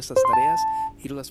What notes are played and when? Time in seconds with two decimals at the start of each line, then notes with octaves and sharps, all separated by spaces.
0.16 C5
0.25 C6
0.33 A5